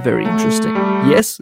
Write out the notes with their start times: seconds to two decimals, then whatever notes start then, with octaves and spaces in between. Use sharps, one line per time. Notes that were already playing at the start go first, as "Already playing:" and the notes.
Already playing: F#3
0.25 A3
0.75 G3